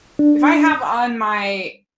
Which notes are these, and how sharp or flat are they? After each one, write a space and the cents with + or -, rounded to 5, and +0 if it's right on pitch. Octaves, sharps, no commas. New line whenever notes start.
D4 +5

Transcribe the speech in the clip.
if I have on my,